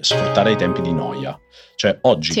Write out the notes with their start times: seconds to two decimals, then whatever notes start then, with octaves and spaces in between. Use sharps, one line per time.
0.11 C3 C#4 D#4 G#4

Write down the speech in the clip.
sfruttare i tempi di noia. Cioè oggi Sì.